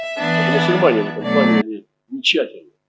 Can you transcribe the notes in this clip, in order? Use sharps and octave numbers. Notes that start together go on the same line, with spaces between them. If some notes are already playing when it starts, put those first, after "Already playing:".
Already playing: E5
E3 B3 D4
B2 F#3 A3 D4 D5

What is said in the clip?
Даже мусульмане в этом плане, они не тщательно.